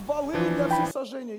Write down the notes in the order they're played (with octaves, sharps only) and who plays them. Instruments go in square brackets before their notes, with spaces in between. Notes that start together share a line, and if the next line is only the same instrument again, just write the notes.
[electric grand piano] E3 F3 D4
[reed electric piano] G5 B5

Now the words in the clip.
валы для всесожжения,